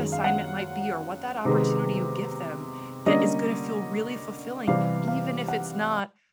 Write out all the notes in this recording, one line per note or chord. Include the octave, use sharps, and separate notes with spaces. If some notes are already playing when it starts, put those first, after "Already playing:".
Already playing: F#2 D#3 G#3 C#4
F5
F#5
C3 D#3 G#3 B3
D3 G3 A#3 C#4 D#5
C3 E3 G3 F5
F5
F#5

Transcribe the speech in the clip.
assignment might be or what that opportunity you give them that is going to feel really fulfilling, even if it's not